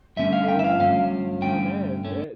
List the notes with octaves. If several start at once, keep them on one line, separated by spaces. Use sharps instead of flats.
G2 D3 A3 C#4 E5
F5
G5
E5
F5
G2 D3 A3 C#4 F5
G2 D3 A3 C#4 G5
D3 A3 C#4